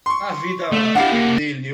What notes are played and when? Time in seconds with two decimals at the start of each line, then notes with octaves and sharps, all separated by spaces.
0.06 C6 C#6
0.72 A3
0.95 D4 E4 G4 F5 F#5
1.12 A#3 C#4